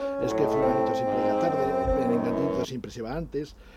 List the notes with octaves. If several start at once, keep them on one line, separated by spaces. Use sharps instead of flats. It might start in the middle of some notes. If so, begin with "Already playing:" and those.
Already playing: C#4
A2
F#3
G#3
A3
C4
G#2
F#2
F#2 C4
D#3
E3